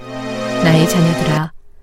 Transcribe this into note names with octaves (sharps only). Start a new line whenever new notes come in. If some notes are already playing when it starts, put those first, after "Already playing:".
Already playing: B2 A3 C4 D#5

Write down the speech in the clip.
나의 자녀들아,